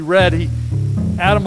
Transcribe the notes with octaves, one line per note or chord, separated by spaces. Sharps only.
D#2 A#2 D4
G#2 C#3
A1 F2 F3 G#3
D1 E2 C#3 D4